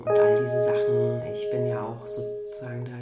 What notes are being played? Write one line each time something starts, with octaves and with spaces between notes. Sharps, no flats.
G#4 D#5